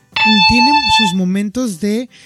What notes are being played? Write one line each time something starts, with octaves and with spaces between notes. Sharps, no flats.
A5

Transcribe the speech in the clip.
tiene sus momentos de